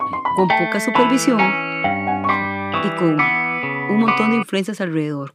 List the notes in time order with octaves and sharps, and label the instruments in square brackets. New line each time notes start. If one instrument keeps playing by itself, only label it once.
[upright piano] C#6
C6
B5
A#5
[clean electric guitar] A3 [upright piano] G5 A5
[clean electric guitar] E3 [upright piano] A5 B5
[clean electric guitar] C#4 [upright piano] G#5 A#5
[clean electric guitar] G2 [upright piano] F5 G5
[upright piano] F#5 G#5
C#6
[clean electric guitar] G3 [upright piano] C6 D6
[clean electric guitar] E3 [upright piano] C#6 D#6
[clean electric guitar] B3 [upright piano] D6 E6
[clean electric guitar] C#3
[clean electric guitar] B3 [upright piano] C6 D6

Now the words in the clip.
con poca supervisión y con un montón de influencias alrededor.